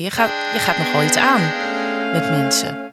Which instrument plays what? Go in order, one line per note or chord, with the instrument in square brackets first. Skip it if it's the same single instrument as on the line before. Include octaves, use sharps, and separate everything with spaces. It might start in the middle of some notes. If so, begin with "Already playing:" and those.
[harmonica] G#3 D4 G5
[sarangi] B3
[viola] A3 C#4 [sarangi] F5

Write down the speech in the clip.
Je gaat, je gaat nogal iets aan met mensen.